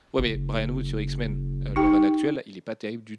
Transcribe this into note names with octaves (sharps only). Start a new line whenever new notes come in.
F#1
D#4 G4 G5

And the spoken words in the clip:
Ouais, mais Brian Wood sur X-Men, euh, le run actuel, il est pas terrible du